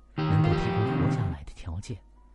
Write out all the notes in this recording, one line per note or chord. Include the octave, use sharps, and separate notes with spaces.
D#3 G4
F4
F2 G4
C3 D#3